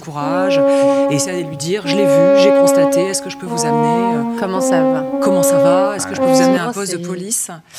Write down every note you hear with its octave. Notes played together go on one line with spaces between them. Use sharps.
C#4
C#4
A#3
C4
C#4
C4